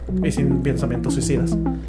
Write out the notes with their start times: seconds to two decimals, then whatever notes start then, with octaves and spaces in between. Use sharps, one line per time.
0.09 B2 F#3
0.22 G3
0.37 F3 A#3
0.51 C#4
0.65 B2 E3
0.79 G3
0.95 A#3
1.08 C#4
1.22 G#2
1.37 F3
1.52 G#3
1.66 C4